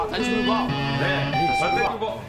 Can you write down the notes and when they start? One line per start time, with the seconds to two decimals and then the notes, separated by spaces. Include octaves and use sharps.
0.20 B3
0.69 C#3
1.34 G5